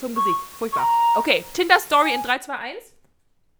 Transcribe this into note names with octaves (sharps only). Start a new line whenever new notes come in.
C#6
C#6
A#5
G#5